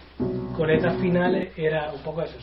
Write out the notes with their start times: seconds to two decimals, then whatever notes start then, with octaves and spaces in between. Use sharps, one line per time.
0.20 C2 B2 F#3
0.71 C2 B2 F#3
1.25 E3 A3 C4